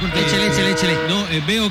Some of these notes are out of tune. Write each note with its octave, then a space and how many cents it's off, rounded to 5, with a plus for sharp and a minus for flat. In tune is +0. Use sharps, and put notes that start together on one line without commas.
D#4 +30 B4 -45 F#5 +0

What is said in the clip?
corte. Échele, eh, échele, échele. No, eh, veo